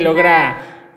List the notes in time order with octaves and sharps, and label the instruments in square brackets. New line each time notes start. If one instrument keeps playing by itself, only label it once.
[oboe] B5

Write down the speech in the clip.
logra